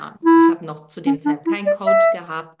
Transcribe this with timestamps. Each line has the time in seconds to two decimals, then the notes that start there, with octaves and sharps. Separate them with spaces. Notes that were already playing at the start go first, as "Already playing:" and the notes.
0.25 E4
1.06 C#4
1.25 D4
1.46 E4
1.66 D5
1.86 E5